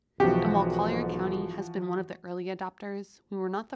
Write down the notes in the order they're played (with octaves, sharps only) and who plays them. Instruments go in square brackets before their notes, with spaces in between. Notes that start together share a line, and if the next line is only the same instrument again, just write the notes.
[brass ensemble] B1 G#2 [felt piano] E3 F3 [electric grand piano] F#4 [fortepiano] G4